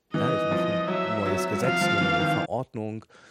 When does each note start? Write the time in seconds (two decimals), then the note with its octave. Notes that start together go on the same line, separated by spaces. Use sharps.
0.13 E3 D#5
0.51 F3
0.88 F#3 E5
1.26 F#3
1.53 F#3
1.63 F3 F5
1.81 F3
2.01 E3
2.19 D#3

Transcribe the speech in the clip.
Ja, ich mache ein neues Gesetz, eine neue Verordnung,